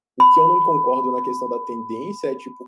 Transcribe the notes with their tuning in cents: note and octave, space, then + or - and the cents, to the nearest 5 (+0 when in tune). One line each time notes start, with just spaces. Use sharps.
B5 +20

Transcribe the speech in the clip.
O que eu não concordo na questão da tendência é tipo,